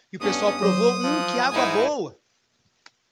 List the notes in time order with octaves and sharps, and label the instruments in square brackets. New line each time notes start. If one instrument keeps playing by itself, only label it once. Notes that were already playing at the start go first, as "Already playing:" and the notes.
[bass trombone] G2 [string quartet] B3 C#4 D4 [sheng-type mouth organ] D#6
[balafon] F#3 [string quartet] C5
[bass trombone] F3 [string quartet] F#6
[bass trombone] G#2 [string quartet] D#4 E4 G#5